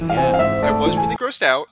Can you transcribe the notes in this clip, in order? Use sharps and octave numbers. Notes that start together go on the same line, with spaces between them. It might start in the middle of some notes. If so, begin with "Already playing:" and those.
Already playing: E3
F5
C4 G#5
F5
G#2 E5
A3 D5
E3
G#5